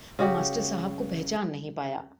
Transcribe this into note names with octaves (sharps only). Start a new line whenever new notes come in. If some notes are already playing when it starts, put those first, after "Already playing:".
C#3 F#4 G4